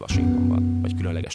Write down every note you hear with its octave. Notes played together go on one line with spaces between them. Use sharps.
F#2 B3